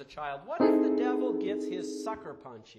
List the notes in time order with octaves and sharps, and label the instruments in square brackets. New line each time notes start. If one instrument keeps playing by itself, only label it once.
[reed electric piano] C4 D#4 E4 G#4 A4